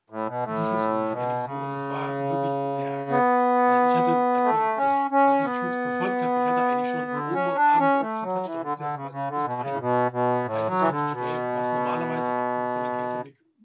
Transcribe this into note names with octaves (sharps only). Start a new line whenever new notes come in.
A2
B2
A2
B2
C#3
B3
A3
C#4
C#4
B3
D3
C#4
D4
C#4
A3
F#3
E3
D3
D3
C#3
C#3
D3
B2
C#3
A2
B2
B2
A2
F#3
E3
D3
B2